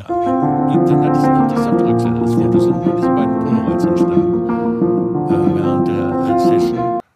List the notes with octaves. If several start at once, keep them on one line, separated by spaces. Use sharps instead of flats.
F4
C4
D3
C4
F3
D3
C4
C4
A#3
A#3
F3
A#2
A#3
A#2
F3
F3
F3
F3
C4
A3
A3
A3
F3
F3
F3
F3
A#3
A#3
A#3
F3
F3
D3
F3
F3
C4
F3
C4
C4
F4
F3
A#3
F4